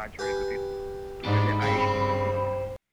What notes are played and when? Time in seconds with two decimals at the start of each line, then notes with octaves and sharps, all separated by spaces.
0.19 G4 B4 G#5
1.25 G#2 D4 D#4 B5
1.62 G2 C#3 C5 G5